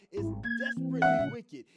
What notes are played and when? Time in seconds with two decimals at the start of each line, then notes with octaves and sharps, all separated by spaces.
0.17 G#1 G3 E4
0.43 A#3 G#6
0.77 E3 C4
1.02 G#3 D#4 E5 F#5
1.19 A#2 D3 C#4